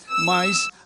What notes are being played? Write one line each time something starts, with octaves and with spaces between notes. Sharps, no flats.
E6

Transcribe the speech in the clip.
mas